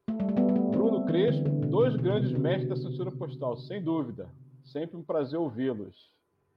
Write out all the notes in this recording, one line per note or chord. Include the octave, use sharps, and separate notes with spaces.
A3
G3
A3
G3 B3
G3
A3
A3 C4
E3
D3
D3
B2
B2
B2
B2
C3
D3